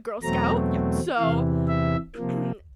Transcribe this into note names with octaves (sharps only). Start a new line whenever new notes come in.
E2 B2 F#3 A3 C4 A#5
E2 C3 E3 F5
E5
C3 F3 A#3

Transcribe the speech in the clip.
Girl Scout. Yeah. So, and